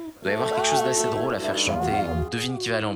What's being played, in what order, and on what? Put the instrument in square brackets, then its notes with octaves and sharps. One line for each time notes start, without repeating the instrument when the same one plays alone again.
[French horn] A3 [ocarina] F#4
[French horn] G2
[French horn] F4 [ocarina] F#4